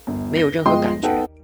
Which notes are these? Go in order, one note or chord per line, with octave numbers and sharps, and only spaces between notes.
G1
A#6 G7
G1 F3 G#3 D#5 G5 C6
B3 D#4 A4 F#5 G5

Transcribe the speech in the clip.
没有任何感觉，